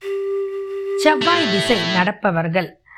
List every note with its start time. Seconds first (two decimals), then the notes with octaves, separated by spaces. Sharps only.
0.03 G4
1.22 A3 E4